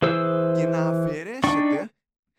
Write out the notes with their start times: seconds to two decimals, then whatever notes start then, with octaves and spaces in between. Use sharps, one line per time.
0.02 E3 G#4 C5 E6
1.44 D4 D#4 D5 G5 C#6